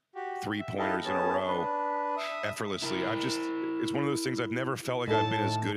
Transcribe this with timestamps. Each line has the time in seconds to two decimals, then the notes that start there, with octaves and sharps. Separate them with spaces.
0.15 F#4 G4
0.60 E5
0.78 D#4 E4 G4 A4 D#5 F5
1.05 B3 C#4 G#4 A5
1.46 D4 B4
2.17 E5 D#6
2.82 E4 A#4
5.08 A2 D#4 A4 A5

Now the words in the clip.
three pointers in a row effortlessly. I've just it's one of those things i've never felt like i've been as good